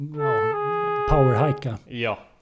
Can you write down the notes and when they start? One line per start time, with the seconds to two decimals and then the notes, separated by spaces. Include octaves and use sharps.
0.16 A4
0.53 G#4